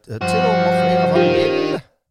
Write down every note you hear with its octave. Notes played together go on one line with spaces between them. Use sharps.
G2 F3 F#4 C5
D#3 F4 G4